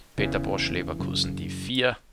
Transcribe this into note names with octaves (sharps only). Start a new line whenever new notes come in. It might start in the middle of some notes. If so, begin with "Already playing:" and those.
E2 C#3 E3
F#2 C#3